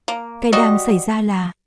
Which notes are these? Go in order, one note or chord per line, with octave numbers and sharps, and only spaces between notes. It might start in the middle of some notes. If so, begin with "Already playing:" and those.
A#3
G3 F#4 D#5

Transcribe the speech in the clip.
Cái đang xảy ra là,